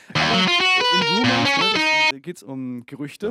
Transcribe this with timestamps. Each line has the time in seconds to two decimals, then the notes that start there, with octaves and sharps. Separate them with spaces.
0.16 D#2
0.34 F#3
0.48 F4
0.61 F#4
0.81 B4
1.02 A#4
1.24 A#2
1.46 C#4
1.61 A4
1.76 D#4